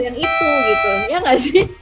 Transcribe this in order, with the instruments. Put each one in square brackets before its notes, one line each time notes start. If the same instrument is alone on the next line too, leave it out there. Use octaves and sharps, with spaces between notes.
[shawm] E5 [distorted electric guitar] G5